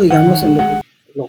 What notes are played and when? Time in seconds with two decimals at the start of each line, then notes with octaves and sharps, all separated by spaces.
0.10 D#3 F#5
0.27 D#3
0.42 G#3
0.58 G#3 F#5